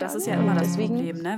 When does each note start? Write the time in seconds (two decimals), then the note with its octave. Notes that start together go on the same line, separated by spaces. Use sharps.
0.25 C#3 F3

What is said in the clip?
das ist ja immer das Problem, ne?